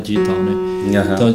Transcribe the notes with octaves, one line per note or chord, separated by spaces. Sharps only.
F#3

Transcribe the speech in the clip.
digital, né? Aham. Então,